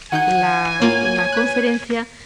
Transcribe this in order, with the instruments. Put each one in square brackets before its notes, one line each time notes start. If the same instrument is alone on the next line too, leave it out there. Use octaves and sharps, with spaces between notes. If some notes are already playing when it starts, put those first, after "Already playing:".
[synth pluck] D#3 D#4 G6 [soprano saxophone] F#5 [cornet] G#5
[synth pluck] A2 A#3 F4 [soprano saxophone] C#5
[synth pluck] B4 F#6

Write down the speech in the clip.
la, conferencia